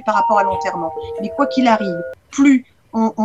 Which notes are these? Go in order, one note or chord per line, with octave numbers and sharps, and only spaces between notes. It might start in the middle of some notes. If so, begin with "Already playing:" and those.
Already playing: G5
A#5
A#4
G5
G5
A#4
E5
C5
E5
C5